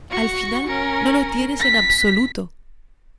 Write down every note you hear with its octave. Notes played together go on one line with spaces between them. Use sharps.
F#4 C#6
C#4 A#4
B6